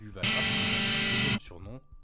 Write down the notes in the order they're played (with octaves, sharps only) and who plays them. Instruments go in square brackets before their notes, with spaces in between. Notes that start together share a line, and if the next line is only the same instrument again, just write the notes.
[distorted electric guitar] G3 A3